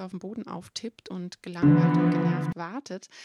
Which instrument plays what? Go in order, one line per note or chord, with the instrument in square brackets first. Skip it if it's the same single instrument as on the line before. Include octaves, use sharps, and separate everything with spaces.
[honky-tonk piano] D3 [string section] E3 F3 B3